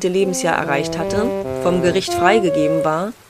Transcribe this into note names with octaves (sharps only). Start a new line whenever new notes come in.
C4
E3
G3
C3
F4
C#5